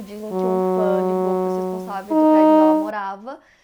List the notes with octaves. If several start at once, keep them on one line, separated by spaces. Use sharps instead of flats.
F#3
D#4